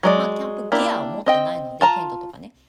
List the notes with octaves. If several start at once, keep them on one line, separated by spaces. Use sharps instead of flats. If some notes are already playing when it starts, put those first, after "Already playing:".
F#3 G#3 D5
A#3 D4 E4 G4
C4 D#5 G5
F4 A5 A#5